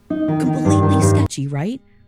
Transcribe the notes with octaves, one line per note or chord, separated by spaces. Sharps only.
D#4
D#3
D#3
G2
D#3
G2